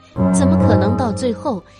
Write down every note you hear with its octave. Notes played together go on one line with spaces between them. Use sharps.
F#2
G#2